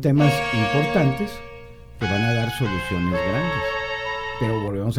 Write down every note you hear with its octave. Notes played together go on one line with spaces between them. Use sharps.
A#3 C#5
F#5 G#5
C5
A4 C#5 A#5
B5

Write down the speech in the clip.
temas importantes que van a dar soluciones grandes. Pero volvemos